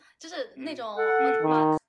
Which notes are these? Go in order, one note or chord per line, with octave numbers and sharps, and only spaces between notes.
A4 F#5
D#3